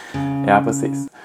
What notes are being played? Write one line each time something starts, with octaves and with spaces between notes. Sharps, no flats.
C#3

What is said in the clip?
Ja, precis.